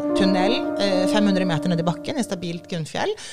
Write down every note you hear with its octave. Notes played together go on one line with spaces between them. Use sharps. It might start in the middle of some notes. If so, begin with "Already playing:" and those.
Already playing: D4
F4
D#4
F4
D#4
D4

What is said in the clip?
tunnel eh, 500 meter ned i bakken i stabilt grunnfjell.